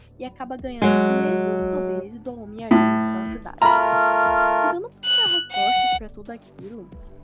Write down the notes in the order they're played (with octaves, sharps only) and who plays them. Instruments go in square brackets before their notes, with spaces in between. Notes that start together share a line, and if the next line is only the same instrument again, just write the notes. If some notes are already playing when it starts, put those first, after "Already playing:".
[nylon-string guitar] F#3 G#3
[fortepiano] A2
[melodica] A3 F4 A#4 [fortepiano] A#5 B5
[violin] F#6
F#5